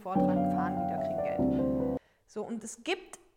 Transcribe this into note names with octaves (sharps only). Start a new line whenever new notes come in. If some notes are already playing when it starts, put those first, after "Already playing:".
F#2 D3 F#3 B3 D4 G5
F5
F#5
F5
E5
D5
D2 C3 E3 G3 C4 D5
C5
B4